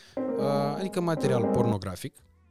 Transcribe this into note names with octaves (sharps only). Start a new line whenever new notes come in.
C4
A#3
G#3
C4
G3 A#3
G#3 C4